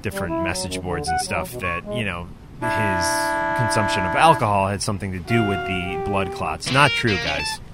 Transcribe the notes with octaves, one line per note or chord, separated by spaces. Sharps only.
G3
E4
F#3
F#2
D3
F#5
F#3
B2
C#6
G#3
D4 E4
F#4 F5
G4
E3 C4
A#4
A#3
C#4
A5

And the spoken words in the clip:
different message boards and stuff that you know his consumption of alcohol had something to do with the blood clots. Not true, guys.